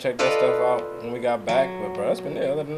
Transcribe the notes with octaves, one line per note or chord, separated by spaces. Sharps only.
F4 A4 B4 D5 D#5 F5
F#3